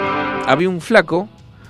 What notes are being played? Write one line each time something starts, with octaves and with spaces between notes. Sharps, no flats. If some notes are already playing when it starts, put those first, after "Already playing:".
Already playing: D3 G3 C4
D4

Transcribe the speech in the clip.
había un flaco,